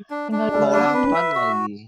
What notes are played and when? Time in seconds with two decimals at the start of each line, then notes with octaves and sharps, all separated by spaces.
0.10 D4
0.32 D4
0.53 G3
0.73 D4
0.94 B4
1.14 E5
1.35 F#4